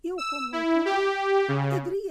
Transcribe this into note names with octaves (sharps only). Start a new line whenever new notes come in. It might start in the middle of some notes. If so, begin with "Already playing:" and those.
E6
E4
G4
C#3